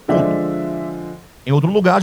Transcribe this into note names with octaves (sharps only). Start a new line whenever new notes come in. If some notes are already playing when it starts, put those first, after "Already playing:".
D3 F3 G#3 D5 E5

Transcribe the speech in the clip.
tudo. Em outro lugar,